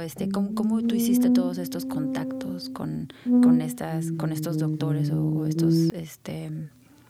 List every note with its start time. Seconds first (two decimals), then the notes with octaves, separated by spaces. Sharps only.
0.19 G3
0.49 A3
0.80 A#3
1.10 B3
1.41 C4
3.26 B3
3.87 E3
4.17 D#3
4.49 D#3
4.80 D3
5.11 D#3
5.56 E3